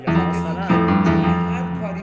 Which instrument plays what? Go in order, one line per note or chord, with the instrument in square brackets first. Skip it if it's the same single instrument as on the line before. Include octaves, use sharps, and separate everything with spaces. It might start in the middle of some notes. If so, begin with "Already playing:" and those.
[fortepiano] E2
F2
F2 A2
G2
E2
F2